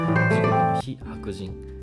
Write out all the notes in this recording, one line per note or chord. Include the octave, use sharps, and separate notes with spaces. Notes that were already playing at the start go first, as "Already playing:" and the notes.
Already playing: E3 D5
A2
C5
A3
D5
C4